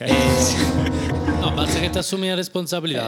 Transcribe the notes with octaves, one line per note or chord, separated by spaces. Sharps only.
D#2 B3
F1
D#2
D#2 C4
F1
D3
F1
D#2
F1
D#2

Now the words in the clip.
Eh, No, basta che ti assumi la responsabilità.